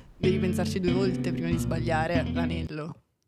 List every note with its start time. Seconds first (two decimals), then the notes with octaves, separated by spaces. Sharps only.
0.23 F#2 D3 A3
0.87 D2 C3 B3
1.51 C2 A#2
2.15 E2 B2 C4
2.26 A#3
2.36 B3
2.52 F#3